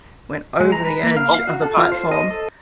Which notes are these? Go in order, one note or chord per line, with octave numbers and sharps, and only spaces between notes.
G#3
A#5
B4
A#3
F5
F5
F#4
A4
F4
C5
D#5
A4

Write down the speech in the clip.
went over the edge Oh, of the platform